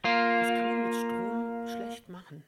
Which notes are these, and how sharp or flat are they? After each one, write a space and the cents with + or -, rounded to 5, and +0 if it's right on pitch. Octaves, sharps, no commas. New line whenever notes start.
A#3 +0 F4 +0